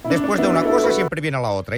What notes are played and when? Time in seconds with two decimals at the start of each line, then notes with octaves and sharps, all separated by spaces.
0.04 E4
0.10 D4
0.24 D4
0.38 B3 E4
0.51 D4 F#4
0.65 E4 A4
0.83 F#4 B4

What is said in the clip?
Después de una cosa siempre viene la otra.